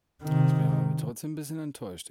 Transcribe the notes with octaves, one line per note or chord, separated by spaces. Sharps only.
C3 D#3